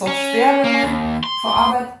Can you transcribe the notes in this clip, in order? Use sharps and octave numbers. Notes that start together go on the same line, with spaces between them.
C#4
A#3
D#2
C6